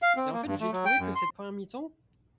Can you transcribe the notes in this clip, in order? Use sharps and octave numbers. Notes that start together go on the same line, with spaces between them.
F5
C4
A#3
G2
A3
F#3
G5
F#2
C6